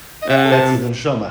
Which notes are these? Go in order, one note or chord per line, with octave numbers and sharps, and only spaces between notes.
D#5
E5
F#5
A4
A5